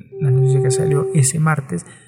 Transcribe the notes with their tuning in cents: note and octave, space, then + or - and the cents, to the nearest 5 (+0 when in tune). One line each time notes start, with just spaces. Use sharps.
G4 -30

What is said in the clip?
la noticia que salió ese martes,